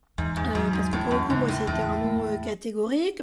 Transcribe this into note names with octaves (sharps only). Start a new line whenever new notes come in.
E2 G#2
G#2
G#2 F#3
G#2
E2 A2
F#2
G#2 C#3
A2
E2 A2
A3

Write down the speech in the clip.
euh, parce que pour le coup, moi, c'était un nom euh, catégorique.